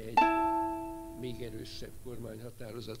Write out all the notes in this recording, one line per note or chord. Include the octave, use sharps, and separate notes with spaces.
E4 A5